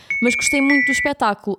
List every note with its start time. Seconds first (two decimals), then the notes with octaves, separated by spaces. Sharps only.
0.10 C#7
0.28 D7
0.46 C#7
0.70 B6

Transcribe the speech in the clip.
mas gostei muito do espetáculo.